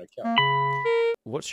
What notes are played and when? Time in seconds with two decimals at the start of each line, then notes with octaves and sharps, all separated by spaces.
0.24 A#3
0.38 C#3 B5
0.85 A#4